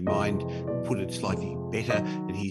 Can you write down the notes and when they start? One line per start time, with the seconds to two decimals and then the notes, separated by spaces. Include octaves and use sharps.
0.07 F2 C3 E3 G#3 D#5
0.67 E2 B2 F#3 D5
1.29 F2 C3 F3 G#3
1.90 D#3 F#3 D#5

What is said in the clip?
Mind, put it slightly better. And he